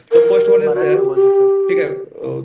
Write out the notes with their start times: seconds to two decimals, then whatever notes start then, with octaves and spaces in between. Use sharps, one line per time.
0.12 A#4
0.74 F#4
0.94 G4
1.15 G4